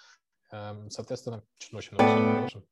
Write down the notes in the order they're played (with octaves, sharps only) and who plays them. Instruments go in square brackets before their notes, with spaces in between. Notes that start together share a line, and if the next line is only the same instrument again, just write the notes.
[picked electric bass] A2 [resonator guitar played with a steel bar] B3 [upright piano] A4 D5 G5